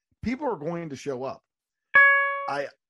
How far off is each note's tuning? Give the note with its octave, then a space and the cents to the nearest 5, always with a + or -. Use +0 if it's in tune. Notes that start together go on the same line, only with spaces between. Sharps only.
C#5 +15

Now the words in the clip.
people are going to show up. I